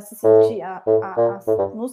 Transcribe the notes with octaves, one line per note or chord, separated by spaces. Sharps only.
A2
A2
A#2
A2
G2